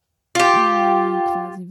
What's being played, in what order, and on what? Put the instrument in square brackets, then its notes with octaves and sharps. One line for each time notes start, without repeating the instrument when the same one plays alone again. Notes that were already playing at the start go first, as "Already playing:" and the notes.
[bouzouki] F4 G4